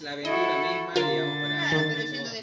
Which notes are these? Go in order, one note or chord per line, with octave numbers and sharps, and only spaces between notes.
E4 F#4 A4 D#5
D3 F4 A#4 A6
D#3